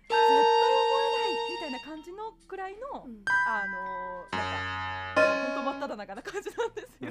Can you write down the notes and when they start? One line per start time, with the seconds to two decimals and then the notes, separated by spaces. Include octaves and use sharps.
0.10 A#4 A5 A#5 G6
3.27 B5 G6
4.33 F#2
5.16 C#4 B4 D#5 C6 D#7